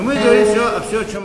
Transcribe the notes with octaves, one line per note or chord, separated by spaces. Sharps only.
G#3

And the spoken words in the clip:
мы говорим все, о все, о чем